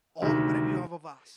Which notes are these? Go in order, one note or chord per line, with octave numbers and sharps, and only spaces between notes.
D2 C3 D#3